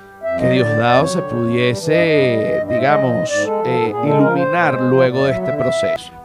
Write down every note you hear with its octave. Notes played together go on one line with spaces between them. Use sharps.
F2 E5
F#3 D#5
D3 D5
F2
F2 D5
F#3 C#5
D3
F2
G2
G3
E3
G2 D#5
G2 D#5
G3
E3
G2
G#2 D#5
E5
G#3
D#5
F3
G#2
G#2 D5
G#3 A4
F3
G#2
A#2 G#4
G#3 A4
F3 A#4
A#2 C5
A#2
G#3
F3
A#2
F2 D5
F#3 E5
D3 E5
F2 E5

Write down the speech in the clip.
que Diosdado se pudiese, digamos, eh, iluminar luego de este proceso.